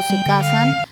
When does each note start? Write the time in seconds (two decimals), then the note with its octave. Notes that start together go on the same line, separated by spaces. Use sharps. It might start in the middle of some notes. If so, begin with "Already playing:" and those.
Already playing: G5
0.10 G3
0.26 D3
0.43 F5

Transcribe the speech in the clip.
se casan,